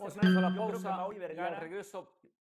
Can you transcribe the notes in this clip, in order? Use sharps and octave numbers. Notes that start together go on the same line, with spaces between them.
F#3 G6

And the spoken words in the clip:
Hernán, a la yo creo que Mauri Vergara, regreso,